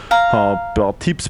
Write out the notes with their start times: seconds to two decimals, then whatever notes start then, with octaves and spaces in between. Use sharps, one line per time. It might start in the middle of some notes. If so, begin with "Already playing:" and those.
0.11 F5 A#5